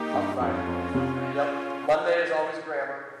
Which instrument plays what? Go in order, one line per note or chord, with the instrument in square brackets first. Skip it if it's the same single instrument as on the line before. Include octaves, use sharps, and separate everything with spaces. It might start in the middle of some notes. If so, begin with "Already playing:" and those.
Already playing: [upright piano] A#3 [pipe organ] D#4 G4
[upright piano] G2
[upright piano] F2 [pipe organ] C#4 F4
[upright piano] F2
C3